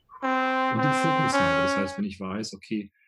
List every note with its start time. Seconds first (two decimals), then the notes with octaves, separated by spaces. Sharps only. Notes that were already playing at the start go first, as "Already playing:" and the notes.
0.23 C4
0.78 C4
1.33 C#4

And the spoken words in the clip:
und den Fokus habe. Das heißt, wenn ich weiß, okay,